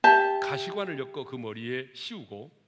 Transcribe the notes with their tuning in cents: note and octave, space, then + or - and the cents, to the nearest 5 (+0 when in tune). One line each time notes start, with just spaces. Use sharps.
G4 +10 E5 +0 A5 -10